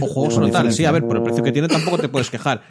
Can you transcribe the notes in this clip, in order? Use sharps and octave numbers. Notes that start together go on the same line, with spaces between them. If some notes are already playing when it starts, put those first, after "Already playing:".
A#2
A#2